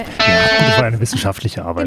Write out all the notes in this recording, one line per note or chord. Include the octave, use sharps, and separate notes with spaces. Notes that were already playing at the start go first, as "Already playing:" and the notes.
A3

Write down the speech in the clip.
Ja, Schock gut, es war ja eine wissenschaftliche Arbeit.